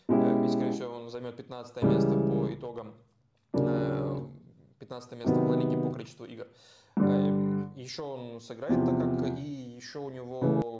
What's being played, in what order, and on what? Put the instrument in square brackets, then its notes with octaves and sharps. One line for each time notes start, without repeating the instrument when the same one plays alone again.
[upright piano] B2 G#3 C#4 E4 G4
C#2 C#3 E3 G3
D#2 C#3 F#3 A#3 D4
C3 D#3 F#3 B3
G2 D3 G3
E2 C3 F3
C#3 E3 A3